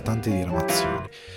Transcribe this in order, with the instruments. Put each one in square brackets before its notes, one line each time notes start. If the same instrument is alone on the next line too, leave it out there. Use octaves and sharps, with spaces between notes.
[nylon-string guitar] B3 G4 F5
C#4 F5
[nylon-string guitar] F#3 A5 [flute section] E4 G4
[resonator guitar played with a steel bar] G#2 E3 F4